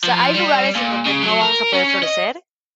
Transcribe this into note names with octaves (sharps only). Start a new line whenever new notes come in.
F3
G3
A#2
C#3
F#3
A#4
C#4
D#5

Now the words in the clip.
sea, hay lugares en donde no vamos a poder florecer